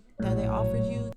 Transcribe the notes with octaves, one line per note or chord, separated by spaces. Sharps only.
A#1 A2 F#3 C#5